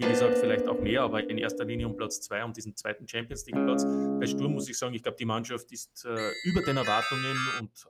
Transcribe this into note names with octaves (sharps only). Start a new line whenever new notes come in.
A#3 B3 D4 B4 C5 D#5
C#2 C#3
A6 B6 C7
E6
G6 A6 D#7
D#6 C#7
D6 F6 G#6 C7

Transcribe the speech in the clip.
Wie gesagt, vielleicht auch mehr, aber in erster Linie um Platz zwei, um diesen zweiten Champions League Platz. Bei Sturm muss ich sagen, ich glaube, die Mannschaft ist äh, über den Erwartungen und